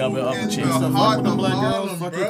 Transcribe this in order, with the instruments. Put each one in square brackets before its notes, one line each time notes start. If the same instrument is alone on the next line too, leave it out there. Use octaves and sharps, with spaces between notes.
[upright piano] D#3 G4
B3
G#3
C3
D#3
B3
G#3
C3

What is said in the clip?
other other in chick. the Stuff heart with the black girls. Harlem, Fuck bro.